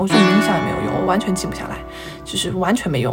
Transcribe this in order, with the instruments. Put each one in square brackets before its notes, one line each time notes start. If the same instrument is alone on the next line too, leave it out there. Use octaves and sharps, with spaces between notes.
[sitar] E3 D4 F#4